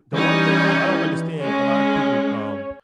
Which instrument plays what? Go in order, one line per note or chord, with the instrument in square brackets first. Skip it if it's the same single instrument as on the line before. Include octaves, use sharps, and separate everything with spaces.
[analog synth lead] E3 [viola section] G3 C#4 D#4
[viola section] G#3 [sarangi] C#4 [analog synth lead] C#5